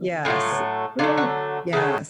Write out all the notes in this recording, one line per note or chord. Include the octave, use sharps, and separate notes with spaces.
A2 F#3 A3 F4
D3 F#3 A3 F4
F#4
C#3 F#3 A3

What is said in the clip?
yes, Really? yes,